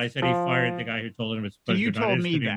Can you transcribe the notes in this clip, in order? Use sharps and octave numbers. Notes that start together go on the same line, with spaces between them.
F3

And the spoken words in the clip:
I said he fired the guy who told him it's. So you told me to that.